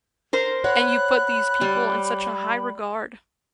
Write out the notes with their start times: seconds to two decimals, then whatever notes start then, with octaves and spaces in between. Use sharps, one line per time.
0.33 A#4 C5
0.64 C#5 F#5 B5 F#6
1.61 G3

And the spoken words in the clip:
And you put these people in such a high regard.